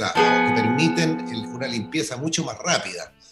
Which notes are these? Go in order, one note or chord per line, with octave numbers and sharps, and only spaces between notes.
F3 B3 G#4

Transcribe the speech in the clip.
la que permiten una limpieza mucho más rápida.